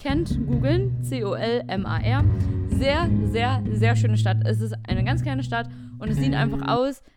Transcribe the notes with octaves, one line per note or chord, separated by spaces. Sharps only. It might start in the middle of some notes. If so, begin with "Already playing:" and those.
D3
C#3
B2
A2
A2
F#2
F#2
F#2
G#2
A2
B2
D3
C#3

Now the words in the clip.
kennt, googeln. C-O-L-M-A-R. Sehr, sehr, sehr schöne Stadt. Es ist eine ganz kleine Stadt und es sieht einfach aus,